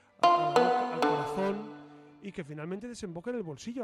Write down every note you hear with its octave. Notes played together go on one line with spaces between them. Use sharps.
F4
B3
D3